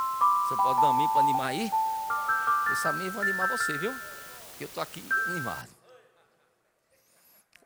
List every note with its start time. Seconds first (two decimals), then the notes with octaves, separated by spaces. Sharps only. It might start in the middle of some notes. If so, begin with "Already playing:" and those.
Already playing: C6 E6
0.21 B5 D6
0.59 G5 B5
0.78 A5
0.97 A5
1.15 A5
1.34 G5
1.72 A5
2.10 D6 F6
2.28 E6 G6
2.47 D6 F6
2.66 F6 A6
2.85 E6 G6
3.22 F6 A6
3.41 E6 G6
3.60 F6 A6
5.11 E6 G6